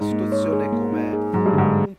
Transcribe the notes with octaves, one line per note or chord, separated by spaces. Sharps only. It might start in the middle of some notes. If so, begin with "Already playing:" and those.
Already playing: G#2 D#4
A#3
C#5
G#4
A#3
D#4
G#4
G#2 F#3
G2
G#2 D3